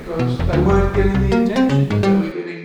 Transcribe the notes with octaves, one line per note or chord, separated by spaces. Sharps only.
B2
E1
D2
F1
G1
C2
A#3
C4
C#3
G#2
G3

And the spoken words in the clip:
because they weren't getting the attention that they were getting